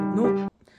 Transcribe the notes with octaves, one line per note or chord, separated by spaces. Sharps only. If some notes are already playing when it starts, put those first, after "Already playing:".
Already playing: D#3 G3
G3 G4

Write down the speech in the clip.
Но